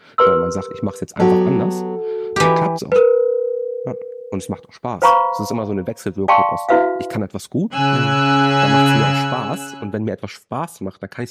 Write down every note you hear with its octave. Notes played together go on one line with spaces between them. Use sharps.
G4 A#4 B4 A#5 C6 E6
F#3 B3 F#4 G4 A4
E3 D#4 G4
A#4 B4
B4 C5 F5 A#5 B5 C#6
D5 F5 G5 A5 C6 C#6
E4 F#4 B4 E5 F5
C#3 G#5 E6 F#6